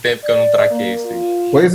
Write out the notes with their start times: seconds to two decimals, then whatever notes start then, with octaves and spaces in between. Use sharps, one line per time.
0.23 D5
0.71 A#3
1.05 F4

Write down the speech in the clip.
tempo que eu não traquei isso aí. Pois